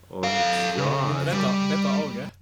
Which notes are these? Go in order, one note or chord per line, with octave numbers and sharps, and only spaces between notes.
A4 F5
C#3
G3